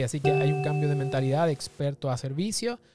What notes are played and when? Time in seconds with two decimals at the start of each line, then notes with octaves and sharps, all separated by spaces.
0.24 D3 G4 F#5 E7